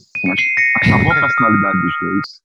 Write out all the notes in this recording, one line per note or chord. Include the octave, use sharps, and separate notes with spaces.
D#7
C#7
C7 D#7
A#6 C#7
F6
D#6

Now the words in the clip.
Assim, achei, acabou a personalidade dos dois.